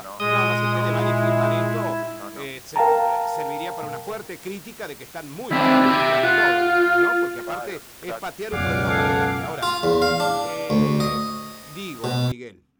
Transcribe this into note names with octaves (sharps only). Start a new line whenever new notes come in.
A#2 G#3 D#5 D#6
E4
A#4 F5 G5 A5 A#5
D#3 C4 D4 E4
G4 E5
F4 F#5
F5
C#2 F#2 B2 D5 F5 F#5 G#5 D6
A4 F#5 G#5
F4
E2
F5
D4
D2
D#5
B2